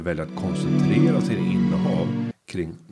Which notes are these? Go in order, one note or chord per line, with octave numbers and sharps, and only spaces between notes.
D3 F#3 B3 E4 D6
C#6
C#3 F#3 A#3 B5
C#6
A#2 A#3 D4